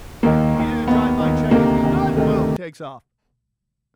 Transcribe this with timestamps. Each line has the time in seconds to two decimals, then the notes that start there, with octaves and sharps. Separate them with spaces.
0.23 D#2 D#3 A#3
0.55 D#2 D#3
0.87 D#2 D#3 B3
1.20 D#2 D#3
1.51 D2 C3 D#3 A#3
1.83 D2 C3 D#3
2.16 D2 C3 D#3 A3